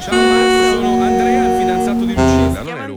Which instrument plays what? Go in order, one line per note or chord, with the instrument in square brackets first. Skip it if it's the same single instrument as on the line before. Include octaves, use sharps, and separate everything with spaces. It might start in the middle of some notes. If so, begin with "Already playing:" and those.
[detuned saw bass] A#3 [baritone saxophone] F#4
[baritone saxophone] F#3
[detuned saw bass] E2 [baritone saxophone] C3